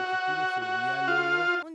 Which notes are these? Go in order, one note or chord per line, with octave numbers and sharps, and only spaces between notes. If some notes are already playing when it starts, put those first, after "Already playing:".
Already playing: F#4
F#4
F4